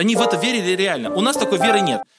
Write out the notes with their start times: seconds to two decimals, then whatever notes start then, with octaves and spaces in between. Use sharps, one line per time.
0.15 G#4 A#4 B4 D5 F5
1.06 D4 D5
1.35 C#4 C5 C#5 A5
1.60 E5 G5